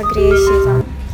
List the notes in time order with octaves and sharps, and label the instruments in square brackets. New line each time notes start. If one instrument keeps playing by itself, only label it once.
[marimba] D#6
G4
F6
C6
B2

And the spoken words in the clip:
агрессией там